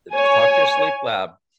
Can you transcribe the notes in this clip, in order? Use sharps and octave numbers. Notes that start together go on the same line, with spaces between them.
C#5 G#5